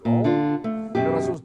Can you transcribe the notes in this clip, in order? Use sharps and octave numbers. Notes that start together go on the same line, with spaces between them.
A#2
D3 D4 F4
A3
F#2 B2 G4